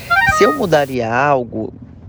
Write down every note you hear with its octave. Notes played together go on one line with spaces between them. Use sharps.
F5
G5
A#5
G5
D#5